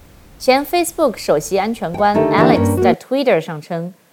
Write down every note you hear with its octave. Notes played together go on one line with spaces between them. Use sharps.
F#5 G5
D3 D#3 A3 D#4 G4 A4
D3 E3 A#3 C#4 D4 G4
G2 A#3 C#4 C#5
A#3 F#4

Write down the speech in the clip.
前 Facebook 首席安全官 Alex 在 Twitter 上称，